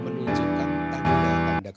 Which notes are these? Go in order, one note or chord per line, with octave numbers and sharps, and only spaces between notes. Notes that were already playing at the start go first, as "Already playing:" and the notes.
Already playing: A#2 F3 A3
E2 E3 G3 D4
E2 E3 G3